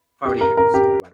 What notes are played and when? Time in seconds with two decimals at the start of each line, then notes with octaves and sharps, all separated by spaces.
0.26 G4
0.41 A#4
0.57 A#4
0.74 G4